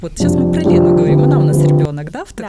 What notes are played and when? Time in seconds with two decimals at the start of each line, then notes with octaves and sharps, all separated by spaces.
0.20 F2 C3 G3 D4 F4
0.64 F2 C3 G3 D4 F4
1.07 D3 F3 C4 G4 B4
1.50 D3 F3 C4 G4 B4